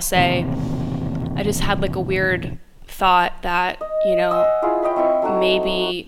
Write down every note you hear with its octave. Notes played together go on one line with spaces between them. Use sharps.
E1 A1 D#2 C3
D#5
D#5 F#5 G#5 E6
E4 F4 G#4
B4 C#5 D#5 G5
C4 E4 C#6
F#3 A3 D#4 F#4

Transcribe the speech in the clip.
say, I just had like a weird thought that, you know, maybe